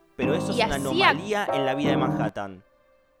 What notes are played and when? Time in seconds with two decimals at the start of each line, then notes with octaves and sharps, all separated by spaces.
0.22 G#1 G3 C5 E7
1.48 C#5 D#5 E5 G5 A#5 E6
1.84 D#2 D3 D#3 G3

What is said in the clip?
Pero eso es una anomalía en la vida de Manhattan.